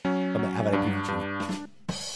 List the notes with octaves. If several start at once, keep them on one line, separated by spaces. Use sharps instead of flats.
F#3 C#4
F#3
G2 D4
G2